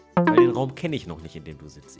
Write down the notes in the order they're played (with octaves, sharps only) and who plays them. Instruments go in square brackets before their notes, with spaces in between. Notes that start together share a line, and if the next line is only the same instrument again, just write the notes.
[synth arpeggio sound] F3
D#4
F4